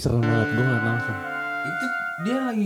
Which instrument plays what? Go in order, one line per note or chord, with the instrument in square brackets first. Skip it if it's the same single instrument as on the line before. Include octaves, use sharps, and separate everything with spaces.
[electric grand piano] D3 [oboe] F#5
[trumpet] C4
F5
[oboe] F#5
D#5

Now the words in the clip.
serem banget gue ngeliat langsung. Itu dia lagi